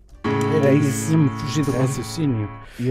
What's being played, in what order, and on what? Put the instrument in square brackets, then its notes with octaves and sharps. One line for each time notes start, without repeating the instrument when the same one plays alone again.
[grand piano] A2 C#3 G#3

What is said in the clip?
Era É isso. isso. Tinha-me fugido do Era. raciocínio. E